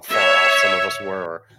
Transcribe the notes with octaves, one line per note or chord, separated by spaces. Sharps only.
C#5 E5